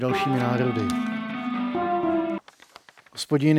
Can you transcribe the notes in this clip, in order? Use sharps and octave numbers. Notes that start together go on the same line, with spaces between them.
G3 G4
A3
B3
A3
A3
A3
B3
G3
F4
E4